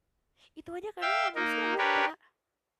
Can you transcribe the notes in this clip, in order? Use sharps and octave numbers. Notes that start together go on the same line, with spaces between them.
E5 F5 G5 E6
A#3 D#4 A#4
D4 G4 A#4 B4 C#5